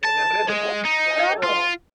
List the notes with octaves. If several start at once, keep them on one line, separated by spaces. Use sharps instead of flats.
A5
G#3
D#4
F4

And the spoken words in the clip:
Desde tengan antes. redes, ¿no? Claro,